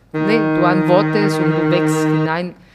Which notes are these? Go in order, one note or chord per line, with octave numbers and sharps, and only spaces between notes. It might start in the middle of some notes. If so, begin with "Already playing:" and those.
D#3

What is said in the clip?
ne, du antwortest und du wächst hinein